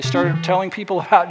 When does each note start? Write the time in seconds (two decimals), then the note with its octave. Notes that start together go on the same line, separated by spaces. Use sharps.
0.04 C3
0.14 C#4
0.24 D3
0.33 E3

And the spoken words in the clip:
started telling people about